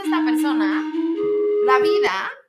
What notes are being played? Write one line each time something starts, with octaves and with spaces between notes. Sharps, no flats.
D#4
D#4
D#4
E4
G#4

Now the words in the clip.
esta persona, la vida